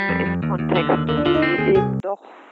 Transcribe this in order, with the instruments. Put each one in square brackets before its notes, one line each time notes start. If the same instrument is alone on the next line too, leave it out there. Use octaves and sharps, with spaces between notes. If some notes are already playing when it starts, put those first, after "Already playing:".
Already playing: [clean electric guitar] G3
F2
F2
D#2
D#2
D3
D#2
[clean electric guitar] D3 [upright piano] A#3
[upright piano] D4
[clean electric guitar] D3 [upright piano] F4
[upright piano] D#4
[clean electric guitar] C4
[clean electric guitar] D#2 [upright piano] G#4
[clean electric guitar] C2 [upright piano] G#4